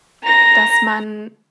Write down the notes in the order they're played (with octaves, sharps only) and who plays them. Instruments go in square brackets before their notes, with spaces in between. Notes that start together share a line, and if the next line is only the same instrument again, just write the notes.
[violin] A#5 A#6